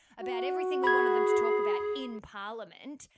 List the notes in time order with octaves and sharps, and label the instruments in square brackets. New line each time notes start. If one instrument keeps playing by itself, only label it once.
[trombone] F#4
[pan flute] G#4 [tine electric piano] B5 G#6